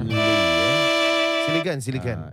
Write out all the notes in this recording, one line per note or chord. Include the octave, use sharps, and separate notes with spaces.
E4 D5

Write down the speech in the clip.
Lee eh. Silakan silakan.